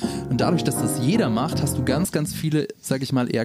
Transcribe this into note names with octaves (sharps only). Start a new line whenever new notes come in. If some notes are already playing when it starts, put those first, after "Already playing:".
C#2 C#3 F#3
A#2 F3 A#3 D#4 G#4
D3 G3 C4 D#4
C2 A#2 F#3
F1 F2 C3
D#3 A3 D4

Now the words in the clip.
Und dadurch, dass das jeder macht, hast du ganz, ganz viele, sag ich mal, eher